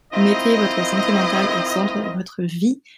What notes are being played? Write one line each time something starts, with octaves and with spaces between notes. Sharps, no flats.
D#3 C4 E4 F4 D#5